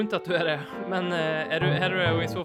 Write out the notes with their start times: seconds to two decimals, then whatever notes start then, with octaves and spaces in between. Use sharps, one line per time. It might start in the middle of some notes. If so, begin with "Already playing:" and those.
Already playing: F#4 A4
0.28 A3 C4
0.69 C4
0.72 G3 A#3
1.02 C4
1.10 A#3
1.19 A3 C4
1.32 A3 C4
1.61 D3 A3 C4
1.84 G3 A#3
2.06 A2 G3 A#3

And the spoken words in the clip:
inte att du är det, men eh, är du är du det och i så